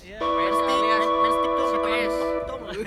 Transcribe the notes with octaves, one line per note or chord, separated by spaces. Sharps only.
E4 B4 D5 C#6